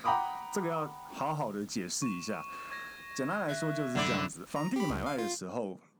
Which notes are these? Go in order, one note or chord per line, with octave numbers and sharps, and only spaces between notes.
F#5 G5 A#5 B5 D6 D#6
C#6 E7
C#6 G#6 A#6
E5 F#6
C2 F#2 D3 D4 E4 D5
A#5
G4 B5
C#2
F5
F4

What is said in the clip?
这个要好好的解释一下。简单来说就是这样子，房地买卖的时候